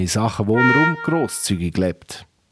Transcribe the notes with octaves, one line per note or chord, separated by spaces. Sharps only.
A#4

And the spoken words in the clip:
in Sachen Wohnraum grosszügig lebt.